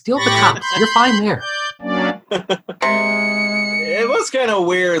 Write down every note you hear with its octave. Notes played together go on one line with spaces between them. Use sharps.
A2 G4 B5 C#6 A6 A#6
B5 C6 G6
D5 G6
F#3 A#3 C#4 D4 D5
C3 G#3 C#7